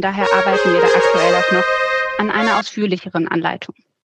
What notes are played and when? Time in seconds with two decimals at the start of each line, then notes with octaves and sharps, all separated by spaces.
0.20 A#4 C#5
0.51 G#4 C5
0.77 A#4
0.82 G#4 C5
0.98 A#4 C#5
1.08 C#5
1.13 C5 D#5
2.37 C#5 F5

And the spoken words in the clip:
Daher arbeiten wir da aktuell auch noch an einer ausführlicheren Anleitung.